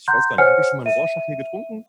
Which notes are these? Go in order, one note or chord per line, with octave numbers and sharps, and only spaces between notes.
F#5 A#5 C6 F#6 G6
C5 C#5 F#5 G#5 F6 C#7
E5 D#7